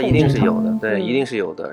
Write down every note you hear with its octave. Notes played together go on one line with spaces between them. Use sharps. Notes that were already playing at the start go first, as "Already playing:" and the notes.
B2
D#3
C#3
C3
A3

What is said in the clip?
一定是有的，对，一定是有的。